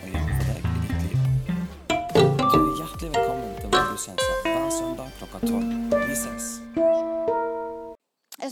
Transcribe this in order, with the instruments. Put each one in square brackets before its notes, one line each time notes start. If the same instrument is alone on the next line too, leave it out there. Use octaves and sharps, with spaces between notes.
[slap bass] D#2 D#3
C2 G2
E2 A2
E2 C4
C3
F3 G3
[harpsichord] E4 [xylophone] F5 D7
[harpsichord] A1 C#3 G4
[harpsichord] C4 [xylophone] C#5 D6
[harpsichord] D#2
[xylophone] G4 A#4 F5 [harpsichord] A#5
[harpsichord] F#4 C#5 D5 [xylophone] C6 E6 G6
[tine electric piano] C5
E4
[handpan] A#3
D5
E4
A#4